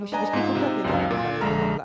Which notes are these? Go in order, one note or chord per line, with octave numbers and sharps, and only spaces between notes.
D4 B4 D#5 G#5 A#5
G#2 F4
C3 D#4
C#2 F#2 C3 F#3 D4 F5
A#2
A#1 D3 G#3 A#5 F6